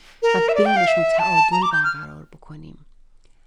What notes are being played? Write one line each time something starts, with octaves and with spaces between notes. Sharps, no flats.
A#4
E5
D5
G5
F5
E5
A5
A#5
D6
G6
F6